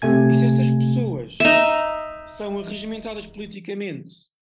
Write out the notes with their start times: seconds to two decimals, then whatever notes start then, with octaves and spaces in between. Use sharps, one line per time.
0.02 C3 A3 G#5 G#6
1.40 D#4 E5